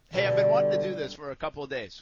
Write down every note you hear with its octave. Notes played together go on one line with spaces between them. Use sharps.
B2 D3 G3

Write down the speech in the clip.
Hey, I've been wanting to do this for a couple of days.